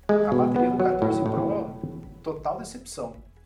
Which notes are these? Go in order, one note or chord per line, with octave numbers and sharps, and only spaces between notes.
G#3
B2
B3
F#3
A2
A2